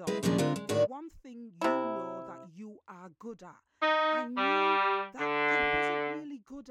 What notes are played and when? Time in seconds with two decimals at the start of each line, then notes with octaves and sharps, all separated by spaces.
0.07 G#3 C4 E4 B4
0.23 D#2 A#2 C#3 F3 G#3 D4
0.38 D3 G#3 C4 F4 A#4 F#5
0.56 G#3
0.69 D2 A2 D#3 F#4 C#5 D5
1.61 C3 E4
3.82 D#4
4.37 G3
5.19 D3